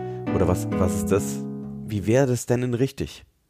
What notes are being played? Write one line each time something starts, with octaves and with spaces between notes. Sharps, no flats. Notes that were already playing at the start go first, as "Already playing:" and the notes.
Already playing: B1 F#4
A2 B3 D4
F2 G#3 B3
C#3
C#2